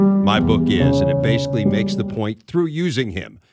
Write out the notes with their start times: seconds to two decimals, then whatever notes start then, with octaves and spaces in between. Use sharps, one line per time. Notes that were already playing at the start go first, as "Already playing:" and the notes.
Already playing: G3
0.36 E2
0.80 C#3
1.23 C#3
1.65 G3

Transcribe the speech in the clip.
my book is. And it basically makes the point through using him.